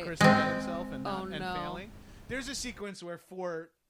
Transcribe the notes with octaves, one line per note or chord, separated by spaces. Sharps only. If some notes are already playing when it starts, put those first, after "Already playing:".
G#3 C4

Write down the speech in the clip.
to Chris Pratt himself and not Oh, and no. failing. There's a sequence where four